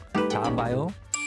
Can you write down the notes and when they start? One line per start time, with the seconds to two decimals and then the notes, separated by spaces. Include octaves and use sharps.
0.15 G3 A3 D#4 G4 B4
0.30 G#4 A4 F#5 G5 B5
0.44 A1 D#3 C#4 C#5 D5 B5
0.58 B2 G#3
0.72 A2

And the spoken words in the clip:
다음 봐요.